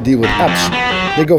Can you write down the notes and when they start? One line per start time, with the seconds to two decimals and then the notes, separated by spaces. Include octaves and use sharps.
0.23 G#2
0.48 F2
0.73 B3
0.91 F#3
1.07 G4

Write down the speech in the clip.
deal with apps. They go